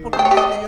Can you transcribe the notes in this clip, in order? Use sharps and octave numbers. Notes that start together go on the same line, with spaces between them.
C5
G5
C#5
G4
D#5